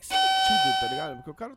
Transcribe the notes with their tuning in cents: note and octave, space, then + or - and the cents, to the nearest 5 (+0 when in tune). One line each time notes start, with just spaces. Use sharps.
G5 -45